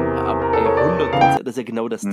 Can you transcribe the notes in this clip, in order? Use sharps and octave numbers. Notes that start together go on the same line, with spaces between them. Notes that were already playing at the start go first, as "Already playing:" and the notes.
Already playing: E2 C3 E3 A#4
A#4
A4
C#5
D5
C#3 E3 F5
G5